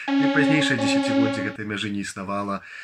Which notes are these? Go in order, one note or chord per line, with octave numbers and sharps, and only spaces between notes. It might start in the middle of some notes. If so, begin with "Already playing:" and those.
C#4
C#4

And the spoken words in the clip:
І пазнейшае десятгоддзе гэтай мяжы не існавала.